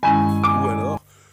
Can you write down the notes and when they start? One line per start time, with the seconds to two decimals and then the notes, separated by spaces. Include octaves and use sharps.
0.03 G2 D#3 G#3 C#4 E4 G#5
0.44 D6